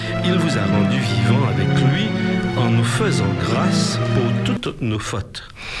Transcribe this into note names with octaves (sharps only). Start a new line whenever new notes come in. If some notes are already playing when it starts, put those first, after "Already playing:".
Already playing: A2 F3 E5
C3 D#3 G3
A#2 G3 F5
C#3 F3 F#5
A2 F#3
A#2 F3
C3 F3 F5
A2 E3 G3 E5
A#2 G3 D#5
A#2 G3